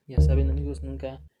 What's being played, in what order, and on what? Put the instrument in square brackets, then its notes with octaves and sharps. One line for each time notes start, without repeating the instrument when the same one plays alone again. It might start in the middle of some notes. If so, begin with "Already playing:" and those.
[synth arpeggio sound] D2